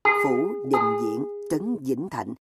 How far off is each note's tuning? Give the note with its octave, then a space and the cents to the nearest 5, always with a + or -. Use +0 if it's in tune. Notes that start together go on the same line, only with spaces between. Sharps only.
G#4 -30
G#4 -25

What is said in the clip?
phủ đình Diễn, trấn Vĩnh Thạnh,